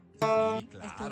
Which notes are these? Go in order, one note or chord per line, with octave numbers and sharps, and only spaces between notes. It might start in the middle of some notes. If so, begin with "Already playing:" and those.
A3